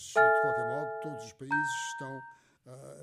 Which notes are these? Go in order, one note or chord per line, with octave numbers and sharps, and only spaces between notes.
A4 E5 G#5 F6 A6
A#5 G6